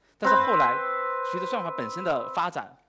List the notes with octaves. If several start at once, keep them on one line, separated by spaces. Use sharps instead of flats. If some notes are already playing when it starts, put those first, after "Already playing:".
C4 B4